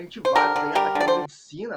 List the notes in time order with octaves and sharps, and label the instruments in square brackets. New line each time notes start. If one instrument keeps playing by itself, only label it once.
[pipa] C5
D3 G4 A#4
D3
G3 G4 A#4
D3
D5
C5